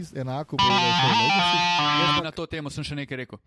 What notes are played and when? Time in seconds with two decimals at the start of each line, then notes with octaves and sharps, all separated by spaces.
0.59 G3
0.70 G3
0.78 F3
0.99 C3
1.13 A#3
1.19 A3
1.29 G3
1.39 F3
1.78 D3